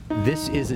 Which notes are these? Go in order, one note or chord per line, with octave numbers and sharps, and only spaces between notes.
D#4